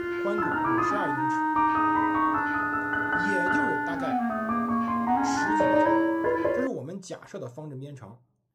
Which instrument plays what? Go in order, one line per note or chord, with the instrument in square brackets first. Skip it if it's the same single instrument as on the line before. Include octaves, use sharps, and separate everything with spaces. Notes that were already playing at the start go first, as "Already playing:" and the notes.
Already playing: [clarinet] F4 [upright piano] F#6
[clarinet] D4 [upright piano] E6
[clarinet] D#4 [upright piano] F6
[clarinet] E4 [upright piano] D6
[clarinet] F4 [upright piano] D#6
[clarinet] C#4
D4
D4
D#4
[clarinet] D#4 [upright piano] D6
[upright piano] D#6
B5
C#6
[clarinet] D4 [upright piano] E6
[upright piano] D#6
E6
F#6
[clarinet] D4 [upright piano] F#6
[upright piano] F6
F#6
[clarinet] C#4
C4
B3
A#3
[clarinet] A3 [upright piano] D#6
[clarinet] A#3 [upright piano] D6
[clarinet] A#3 [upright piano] C#6
[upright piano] C6
[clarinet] B3 [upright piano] A#5
[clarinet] C#4
[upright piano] A5
[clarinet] C#4
[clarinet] D4 [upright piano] G#5
[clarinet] D#4
[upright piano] C#5
[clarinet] D#4 [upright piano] D5
[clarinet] E4 [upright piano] C#5
[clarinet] F4 [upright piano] B4
[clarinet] E4
[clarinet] F4 [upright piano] C#5